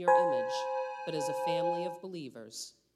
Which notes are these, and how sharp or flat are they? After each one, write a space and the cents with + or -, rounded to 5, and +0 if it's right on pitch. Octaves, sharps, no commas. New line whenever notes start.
C5 -5 G#5 +15 B5 -30